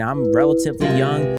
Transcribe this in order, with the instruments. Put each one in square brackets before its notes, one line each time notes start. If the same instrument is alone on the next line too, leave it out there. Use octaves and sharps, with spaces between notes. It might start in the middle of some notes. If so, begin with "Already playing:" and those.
[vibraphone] E4 B4
A#4
[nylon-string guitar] C3 G#3 F4
[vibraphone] B4